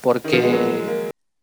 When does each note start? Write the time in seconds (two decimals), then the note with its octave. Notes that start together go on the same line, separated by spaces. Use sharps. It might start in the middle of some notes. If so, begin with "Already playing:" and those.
0.24 D#3
0.33 B2 F3
0.43 G#3
0.52 F#3
0.80 G#3
0.87 A#3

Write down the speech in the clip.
porque